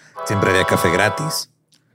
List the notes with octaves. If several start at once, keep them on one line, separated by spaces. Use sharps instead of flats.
G3 G#4 B4 C#5 E5 C#6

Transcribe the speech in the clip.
Siempre había café gratis.